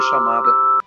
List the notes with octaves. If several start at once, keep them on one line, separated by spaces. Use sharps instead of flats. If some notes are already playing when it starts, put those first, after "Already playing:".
Already playing: E4 G4 C5 A#5 C6 D6 E6 F6
E6